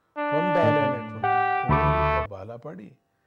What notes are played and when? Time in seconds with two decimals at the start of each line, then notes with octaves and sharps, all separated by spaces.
0.18 D4
0.63 A2
1.24 G4 F#5
1.69 D2 A3 B5 D6